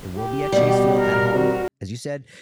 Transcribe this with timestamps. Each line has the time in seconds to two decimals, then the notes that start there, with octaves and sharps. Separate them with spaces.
0.19 G4
0.52 B2 G3
0.99 A#4
1.33 C4 F#4